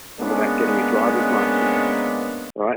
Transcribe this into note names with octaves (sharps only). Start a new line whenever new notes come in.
G#3 A#3 B3 C#4 D4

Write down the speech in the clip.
and without getting a driver's license. Right?